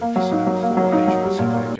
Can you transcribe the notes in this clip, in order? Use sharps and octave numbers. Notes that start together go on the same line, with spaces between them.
A#3
F#3
D#4
F#3
A#3
F#3
D#4
F#3
G3
A#2
A#3